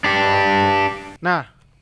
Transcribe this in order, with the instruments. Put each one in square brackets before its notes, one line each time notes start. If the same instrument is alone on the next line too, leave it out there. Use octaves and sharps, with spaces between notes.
[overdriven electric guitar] D4 G4